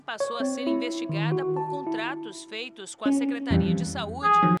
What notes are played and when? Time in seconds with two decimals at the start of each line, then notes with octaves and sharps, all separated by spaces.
0.20 C#5
0.40 C4
0.67 E4
1.09 D#3
1.32 F#4
1.57 A5
1.87 E4
3.06 C#4
3.50 F2 E3 G3
4.24 G#4
4.42 D#3 F3 F#3